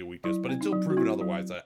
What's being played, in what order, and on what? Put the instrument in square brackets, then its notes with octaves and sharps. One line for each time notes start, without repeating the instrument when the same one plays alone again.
[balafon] F#3 E4
C4
D#4
F#3
F#4
C4 E4
F#3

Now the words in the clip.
a weakness. But until proven otherwise, I,